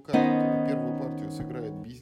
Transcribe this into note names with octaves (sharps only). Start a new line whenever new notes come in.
D#3 B3 C#4 D#4 C5 D#5